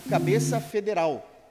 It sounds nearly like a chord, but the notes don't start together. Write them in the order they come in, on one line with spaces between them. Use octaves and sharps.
C4 D#3 B3 F4 D3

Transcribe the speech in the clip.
cabeça federal,